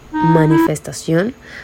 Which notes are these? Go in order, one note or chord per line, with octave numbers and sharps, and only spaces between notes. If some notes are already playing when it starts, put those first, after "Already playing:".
D#4
E4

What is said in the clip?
manifestación